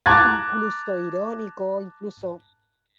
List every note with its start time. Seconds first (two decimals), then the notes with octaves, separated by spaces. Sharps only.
0.06 A5 A#5 D6 F#6 G#6 A6